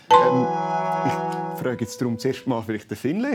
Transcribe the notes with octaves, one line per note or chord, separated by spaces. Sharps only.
E3 F#3 B4 G#5 A5 C6